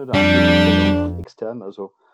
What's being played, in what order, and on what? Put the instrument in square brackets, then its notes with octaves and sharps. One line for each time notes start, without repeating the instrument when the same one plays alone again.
[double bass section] F2 [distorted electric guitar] G3 [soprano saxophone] D4